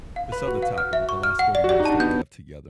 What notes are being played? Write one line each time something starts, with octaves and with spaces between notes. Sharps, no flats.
F5
B4 B5
F#4 B5
F5
F6
E5
C#6
F6
F#5
D5
F#4
G4 D5
D#4
D4 A5
B3 G6